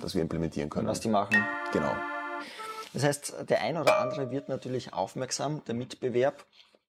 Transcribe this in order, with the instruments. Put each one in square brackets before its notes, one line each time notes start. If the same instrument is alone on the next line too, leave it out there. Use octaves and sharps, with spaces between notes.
[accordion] D4 F4 [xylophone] A#6 E7
[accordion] A4
[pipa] D5 D#5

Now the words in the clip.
das wir implementieren können. was die machen. Genau. Das heißt, der ein oder andere wird natürlich aufmerksam, der Mitbewerb,